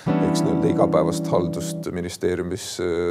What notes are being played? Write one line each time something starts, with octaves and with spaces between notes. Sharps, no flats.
E3 G3 B3 C#4 D4 E4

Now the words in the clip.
eks nii-öelda igapäevast haldust ministeeriumis